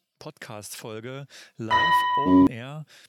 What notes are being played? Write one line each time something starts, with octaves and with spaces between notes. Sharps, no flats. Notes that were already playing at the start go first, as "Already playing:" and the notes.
B5 A#6
F#2